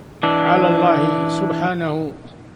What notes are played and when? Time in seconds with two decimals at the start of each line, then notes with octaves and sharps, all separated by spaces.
0.23 E3 D4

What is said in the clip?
على الله سبحانه